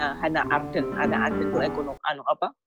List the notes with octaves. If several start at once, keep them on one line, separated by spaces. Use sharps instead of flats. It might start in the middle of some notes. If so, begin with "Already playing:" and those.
Already playing: E2 E3
C3
D3
C3 C4
G3
A2 A3
G2 G3
D3
E2 E3